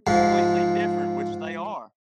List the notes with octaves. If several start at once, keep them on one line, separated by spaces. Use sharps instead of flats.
G#2 F3